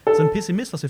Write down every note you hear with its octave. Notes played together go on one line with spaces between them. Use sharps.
A4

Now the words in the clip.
so ein Pessimist, was wir